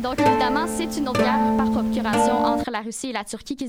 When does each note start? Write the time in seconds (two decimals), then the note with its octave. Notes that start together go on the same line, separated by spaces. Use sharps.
0.18 D4
0.26 A3 C4
1.15 D4
1.19 A3 C4
2.13 A#3 D4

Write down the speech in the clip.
Donc, évidemment, c'est une autre guerre par procuration entre la Russie et la Turquie qui